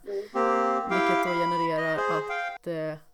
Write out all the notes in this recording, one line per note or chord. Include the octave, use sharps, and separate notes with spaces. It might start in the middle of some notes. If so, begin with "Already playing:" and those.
A#3 C4 G4
E4 G4 F5 G5
B5
D#5
G#4 C5
F5 G5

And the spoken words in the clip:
Mm. Vilket då genererar att, eh,